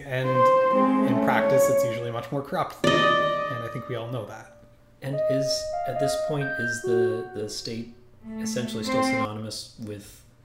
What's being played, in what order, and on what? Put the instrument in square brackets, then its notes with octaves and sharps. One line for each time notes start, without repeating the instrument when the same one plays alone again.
[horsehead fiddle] C5
G#3 C4
A3 C#4
C#5
[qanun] D5 D#5
[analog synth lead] D#5
F5
D#5
G6
F#4
[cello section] A3
C4 C5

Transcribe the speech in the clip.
And in practice, it's usually much more corrupt than that. And I think we all know that. And is at this point is the the state essentially still synonymous with